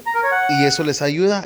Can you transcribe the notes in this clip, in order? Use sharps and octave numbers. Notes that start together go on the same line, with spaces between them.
A#5
A#4
C#5
F#5